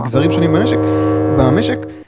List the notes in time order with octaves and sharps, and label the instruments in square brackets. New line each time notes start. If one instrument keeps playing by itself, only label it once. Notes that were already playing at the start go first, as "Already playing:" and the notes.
[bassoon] D#2 [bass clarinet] G#2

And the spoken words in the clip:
מגזרים שונים בנשק, במשק,